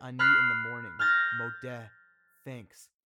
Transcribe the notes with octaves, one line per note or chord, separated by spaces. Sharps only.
B5 F6 F#6 A6 B6 C7
F6 G6 A6 A#6